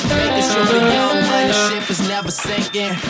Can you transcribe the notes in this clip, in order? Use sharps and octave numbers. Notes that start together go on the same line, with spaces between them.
D4
C4
G#3
A#3
A#3
C4
D4
C4
G#3